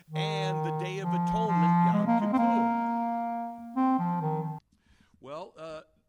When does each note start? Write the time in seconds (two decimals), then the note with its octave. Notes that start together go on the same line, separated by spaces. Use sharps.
0.10 D#3
1.02 F3
1.48 F3
1.93 G#3
2.07 A#3
2.20 G#3
2.33 C4
2.38 A#3
3.76 C4
3.99 F3
4.21 D#3